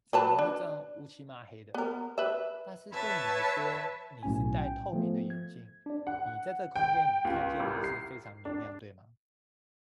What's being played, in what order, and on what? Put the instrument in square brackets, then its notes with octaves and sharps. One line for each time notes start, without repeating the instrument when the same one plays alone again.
[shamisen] F#3 B4 A5
D4
B3 A#4
B4 E5
[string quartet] B4 C#5 E5 A5
[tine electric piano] B1 A2 C#4 G#5
G5
F3 A3 B3 A4
G#6
D4 D5
[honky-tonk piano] F#5
G5
C#2
C2
C7
D4